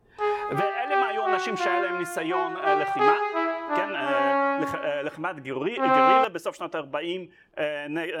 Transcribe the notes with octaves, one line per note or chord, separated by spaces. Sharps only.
G#4
G4
G4
F#4
F4
F#4
G4
G#4
E4
D4
C#4
C4